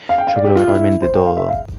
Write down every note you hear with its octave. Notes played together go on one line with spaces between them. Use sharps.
F5
G5
F5
D5
G4
F4
E4
E4
C5
G5
F5
E5
F5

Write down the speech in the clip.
yo creo que realmente todo,